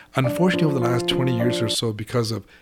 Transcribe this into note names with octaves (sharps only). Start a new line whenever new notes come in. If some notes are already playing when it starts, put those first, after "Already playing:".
D4
F3
F4
F3
D4